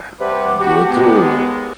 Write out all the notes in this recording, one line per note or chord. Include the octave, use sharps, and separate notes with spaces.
C3 G3 B4 F#5 A5 D6
F#4 G4
D#2 G#3 B3